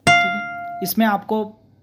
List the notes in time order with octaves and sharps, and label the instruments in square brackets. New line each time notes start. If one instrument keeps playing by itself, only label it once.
[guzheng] F5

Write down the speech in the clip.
ठीक है? इसमें आपको,